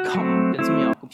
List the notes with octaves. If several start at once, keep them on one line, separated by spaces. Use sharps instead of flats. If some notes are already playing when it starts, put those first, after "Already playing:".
Already playing: F#4
F#3 A3 C4
F#3 A3 C4 E4